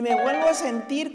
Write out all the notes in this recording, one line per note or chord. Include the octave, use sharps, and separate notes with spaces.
F#5
C#5
D#5
G5
D5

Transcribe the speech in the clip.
me vuelvo a sentir